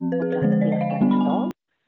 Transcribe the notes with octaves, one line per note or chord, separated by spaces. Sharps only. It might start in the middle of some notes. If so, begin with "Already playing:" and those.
Already playing: F3 C4
B4
G#4
B4
D3 F3 G#3 C5
C5
D5
D#5
F5
G5
G3 B3 D4
B5
G#5
B5